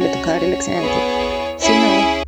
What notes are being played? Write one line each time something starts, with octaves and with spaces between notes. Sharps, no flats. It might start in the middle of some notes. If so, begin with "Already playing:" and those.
Already playing: C#4 F#4 C#5
C#5
B3 E4 G#4
C#4 E4 G#4 E5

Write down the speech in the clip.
le toca dar el excedente. Si no,